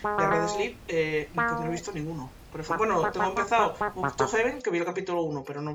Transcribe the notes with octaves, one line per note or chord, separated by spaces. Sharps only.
G#3
G3
G#3
A#3
E3
G#3
G#3
A#3
G#3
G#3
C#3
C3